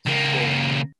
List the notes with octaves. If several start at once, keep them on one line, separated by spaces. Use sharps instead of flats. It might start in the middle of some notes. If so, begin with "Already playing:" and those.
C#2 A#3